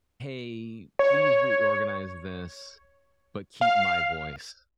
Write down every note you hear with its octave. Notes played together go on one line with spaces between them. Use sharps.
C#5
F5